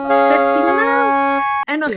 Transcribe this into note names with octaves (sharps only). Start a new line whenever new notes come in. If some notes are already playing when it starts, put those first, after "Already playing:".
Already playing: C#4
G#4 C#5 F5
C#4
C#4 G#5 C#6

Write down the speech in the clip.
wat zegt hij nou? En dan ja.